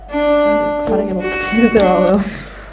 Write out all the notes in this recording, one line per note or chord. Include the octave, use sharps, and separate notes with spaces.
D4
F#4
D4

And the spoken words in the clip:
맞아요. 다르게 먹지더라고요.